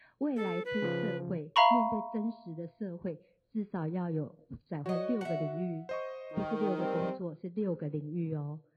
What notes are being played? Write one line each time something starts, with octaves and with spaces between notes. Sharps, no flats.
A4
B4
C#3 F3
E5 F5 A#5 B5 C#6
F#4 C#5 D#5
E5 F#5
C5 D#5 C#6
D#3
G3 C4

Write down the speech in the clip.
未来出社会，面对真实的社会，至少要有转换六个领域，不是六个工作，是六个领域哦。